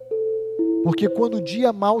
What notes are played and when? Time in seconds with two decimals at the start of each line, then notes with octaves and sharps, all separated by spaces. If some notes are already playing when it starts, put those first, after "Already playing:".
Already playing: C5
0.11 A4
0.59 E4
1.06 C5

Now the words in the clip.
Porque quando o dia mal